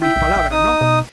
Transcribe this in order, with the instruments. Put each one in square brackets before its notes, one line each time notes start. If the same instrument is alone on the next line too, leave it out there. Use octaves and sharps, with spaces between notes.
[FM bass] E4 [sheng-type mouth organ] E5 G5
[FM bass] B1
A1
[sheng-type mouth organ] D#4 D#6
[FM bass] B2